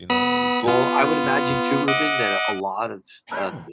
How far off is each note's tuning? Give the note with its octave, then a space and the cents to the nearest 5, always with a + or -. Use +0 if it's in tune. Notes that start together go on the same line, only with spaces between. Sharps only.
B3 +0 B5 -30 D#6 +40
B3 +10 F4 -10
D#5 +30 F#5 -10 D6 +25